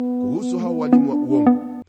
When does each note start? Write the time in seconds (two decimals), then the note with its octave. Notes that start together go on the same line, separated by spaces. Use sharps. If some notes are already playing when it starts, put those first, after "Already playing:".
Already playing: B3
0.40 B3
0.60 A3
0.66 B3
0.93 B3 C#4
1.11 D4
1.29 D4
1.47 B3